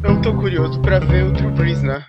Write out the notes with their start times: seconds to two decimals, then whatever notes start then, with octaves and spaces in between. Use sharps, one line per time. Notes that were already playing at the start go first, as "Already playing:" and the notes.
Already playing: D#2
0.08 C3 E3 G#3
0.33 C3
0.58 C3
0.83 C#2
1.01 D#3
1.09 C#2 E3
1.34 C#2
1.59 C#2 E3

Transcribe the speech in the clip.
eu tô curioso para ver o Drew Brees, né?